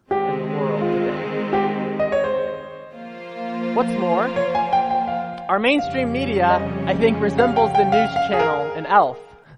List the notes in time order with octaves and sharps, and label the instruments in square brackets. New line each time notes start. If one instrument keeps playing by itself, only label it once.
[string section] D#3 G#3 C4 [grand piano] G4
[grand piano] F4
G4
D#5
C#5
C5
[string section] F3 A#3 F4 C5
[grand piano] C#5
G#5
G5
G5
F5
[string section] F2 C#3 G3 C#4 [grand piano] F5
[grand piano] D#5
F5
G5
G5
F5
F5
G#4
A#4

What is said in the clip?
in the world today. What's more, our mainstream media, I think, resembles the news channel in Elf.